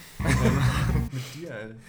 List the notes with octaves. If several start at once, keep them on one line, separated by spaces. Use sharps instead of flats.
C2 A#2
A#1 F2 B2
B1 A#2
G#1 C#2 A#2 C#3
B1 C3 A#3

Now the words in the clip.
ähm, mit dir, Alter.